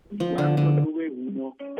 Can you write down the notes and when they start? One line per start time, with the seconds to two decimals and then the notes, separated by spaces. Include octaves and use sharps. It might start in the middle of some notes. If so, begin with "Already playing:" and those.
0.20 F3
0.38 D3
0.57 D3